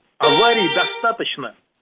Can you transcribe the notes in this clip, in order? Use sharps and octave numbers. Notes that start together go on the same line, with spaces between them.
G4 A#4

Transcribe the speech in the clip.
аварии достаточно,